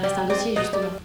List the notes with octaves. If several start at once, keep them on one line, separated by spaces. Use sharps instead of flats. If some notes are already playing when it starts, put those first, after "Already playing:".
G3 D5
C4 D#4 D5
B2 D#5
D5
G3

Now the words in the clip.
reste un dossier, justement.